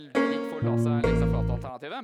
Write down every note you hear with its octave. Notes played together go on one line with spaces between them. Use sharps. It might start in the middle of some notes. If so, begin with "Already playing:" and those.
A#3 C#4
A#2
A1 A#3